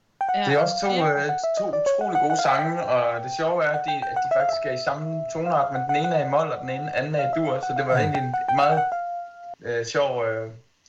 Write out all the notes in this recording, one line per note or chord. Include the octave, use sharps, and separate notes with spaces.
G5
F#5
F#5
F5
F#5
G5
G5
F#5
E5
D#5
D5
C#5
F#5
F#5
F#5
F5
F#5
G5
F#5
G5
G5
F#5
E5
F5
E5
F5
F5
F#5
F#5
F#5
F5
E5
F5
F#5
F5
F5
F#5
G5
F#5
G5
F#5
G5
F#5
F5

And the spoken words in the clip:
Det er også to, øh, to utrolig gode sange, og det sjove er, at de, at de faktisk er i samme tonart, men den ene er i mol, og den ene anden er i dur, så det var Mm. egentlig en en meget øh, sjov øh,